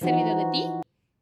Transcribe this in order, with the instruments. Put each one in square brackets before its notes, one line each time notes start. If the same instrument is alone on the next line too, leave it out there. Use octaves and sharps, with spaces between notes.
[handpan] E3 F3 D#4 F#4